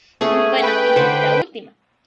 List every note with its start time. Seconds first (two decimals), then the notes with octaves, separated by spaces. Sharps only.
0.21 A3 C#4 G#4
0.61 B4 G5
0.96 D3 C5